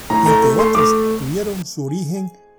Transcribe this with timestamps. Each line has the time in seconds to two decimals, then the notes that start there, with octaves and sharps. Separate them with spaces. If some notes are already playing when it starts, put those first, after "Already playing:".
0.10 A2 A#5
0.26 A3 A#5
0.43 A3
0.59 A3 C6
0.75 A3 D6